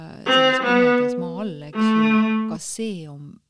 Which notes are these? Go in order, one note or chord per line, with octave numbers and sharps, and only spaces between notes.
C4
B3
A3